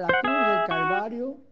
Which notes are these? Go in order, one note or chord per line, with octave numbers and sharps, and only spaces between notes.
C5 F#5
G#4 E5
F#4 C#6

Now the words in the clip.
la cruz del Calvario